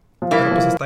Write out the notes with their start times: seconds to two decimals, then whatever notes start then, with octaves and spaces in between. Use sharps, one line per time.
0.22 F3
0.31 E3 G3 A#3 E4
0.51 F3